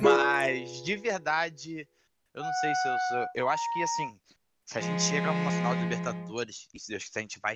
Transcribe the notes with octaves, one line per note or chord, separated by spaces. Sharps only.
F4 G#4 B4 D5
F#5
A#5
F3 G#3